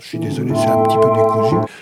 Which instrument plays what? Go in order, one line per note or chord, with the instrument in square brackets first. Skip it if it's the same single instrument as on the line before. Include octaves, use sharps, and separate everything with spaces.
[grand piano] E3
D3
C3
B2
[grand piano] A2 [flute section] A4 E5 G5 C6
[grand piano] A2 [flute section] C5